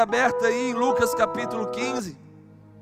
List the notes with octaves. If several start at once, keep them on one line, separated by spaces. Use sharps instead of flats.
G#4 B4
B3
E5 A#5 B5
E4
B2 D#5
B2 A4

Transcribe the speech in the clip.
aberta aí em Lucas capítulo 15,